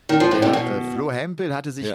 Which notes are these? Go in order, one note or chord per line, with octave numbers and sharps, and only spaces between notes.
D#3
F3
A2
C3
B2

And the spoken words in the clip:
der äh, Flo Hempel hatte sich ja.